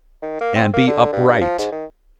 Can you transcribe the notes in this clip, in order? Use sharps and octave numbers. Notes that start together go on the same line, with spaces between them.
D#3
A#3
C4
A#3
D3
G2
G2
F3
G#2
D#3